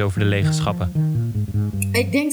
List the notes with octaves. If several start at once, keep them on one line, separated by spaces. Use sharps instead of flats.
F3
D#3
F3
D#3
A#2
G#2
G2
G#2
G2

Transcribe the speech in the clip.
over de legenschappen. Ik denk